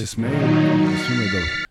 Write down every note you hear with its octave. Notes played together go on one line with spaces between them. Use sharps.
A#2 D#3 F#3 D#4
F6 A6 B6 C#7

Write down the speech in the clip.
se smeju i, i svima je dobro.